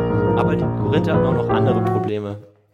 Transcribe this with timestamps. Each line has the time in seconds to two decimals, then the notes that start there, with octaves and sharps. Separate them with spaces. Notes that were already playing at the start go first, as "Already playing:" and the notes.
Already playing: A#1 A#4
0.10 G#2
0.27 F3
0.44 A#1
0.62 A#1
0.80 G#2
0.96 F3
1.14 A#1 B4
1.32 A#1 A#4
1.49 A2 G4
1.66 F3 F#4
1.85 F#4